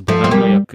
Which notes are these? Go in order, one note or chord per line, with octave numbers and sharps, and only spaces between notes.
F3 A3
C4
G3 A#3